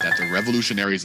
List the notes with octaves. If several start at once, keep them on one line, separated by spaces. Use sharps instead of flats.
G#6
A6
C7